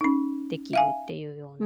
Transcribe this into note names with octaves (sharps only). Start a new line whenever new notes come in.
C#4 D#4
E5 F5 G#5